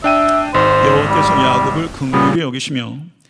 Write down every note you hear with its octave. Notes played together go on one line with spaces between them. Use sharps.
D4 E5 G5 D#7
G#1 G#2 C5
G3
A#2 C#3 G3 B3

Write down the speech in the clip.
여호와께서 야곱을 극률히 여기시며